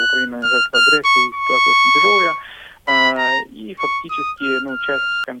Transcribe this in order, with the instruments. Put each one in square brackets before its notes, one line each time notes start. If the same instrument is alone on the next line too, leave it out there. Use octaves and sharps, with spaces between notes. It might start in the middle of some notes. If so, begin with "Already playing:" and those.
Already playing: [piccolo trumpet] F#6
F6
F6
C#6
C#6
B5
A#5
C#6
D#6
F6
F6